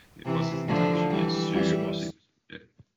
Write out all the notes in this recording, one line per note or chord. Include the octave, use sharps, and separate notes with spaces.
C3 E3
D3 F3
E3 G3
E3 G3